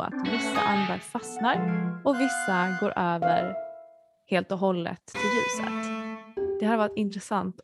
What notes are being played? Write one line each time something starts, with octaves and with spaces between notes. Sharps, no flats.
C4 D4
A3 C#4 F#4 B4
D#4 G#4 G#5 D#6
D3 A3
B3 A4
F#5 A6
F3 G#3 F4 F#4 A4 B4
F6 G#6 C7 D7
B3 F4 F5 C6 F#6 G6
F5
E5
B4
A3
G4